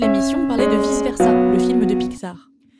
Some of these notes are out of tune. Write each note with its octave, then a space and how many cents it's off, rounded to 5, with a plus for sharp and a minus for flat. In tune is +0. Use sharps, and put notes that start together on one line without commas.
C#4 -25 E5 +0
G#3 +0 C#4 +0 D5 +35
F#3 -15 B3 +0 F5 +0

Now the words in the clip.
l'émission parlait de Vice Versa, le film de Pixar.